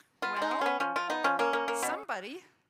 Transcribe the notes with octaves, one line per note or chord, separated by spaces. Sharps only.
B3 F4
G#3
D#4
G#3
B3 C#4
F3 C#4
F3 F4
B3 D#4
F3 C#4
A#3 C#4
A#3
A#3
B2